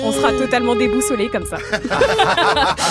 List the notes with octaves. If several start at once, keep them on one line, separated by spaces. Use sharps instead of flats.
G#4
A4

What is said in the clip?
On sera totalement déboussolé comme ça.